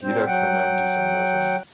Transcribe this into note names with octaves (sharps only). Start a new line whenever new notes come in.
A#2 C4 C5
F#3 F#5 G5